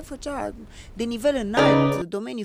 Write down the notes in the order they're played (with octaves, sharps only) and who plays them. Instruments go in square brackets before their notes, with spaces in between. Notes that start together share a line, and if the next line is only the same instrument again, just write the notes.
[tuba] C#3 [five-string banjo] D#4 B4 D5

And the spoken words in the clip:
făcea de nivel înalt, domeniu